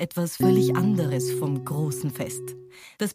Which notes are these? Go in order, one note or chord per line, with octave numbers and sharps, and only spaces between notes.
C3 F#4